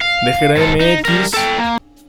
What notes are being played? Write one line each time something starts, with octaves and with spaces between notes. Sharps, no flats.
F5
G#2 A4
D#4
G3 A#4
A4 G5
A#3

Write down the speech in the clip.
de Gera MX,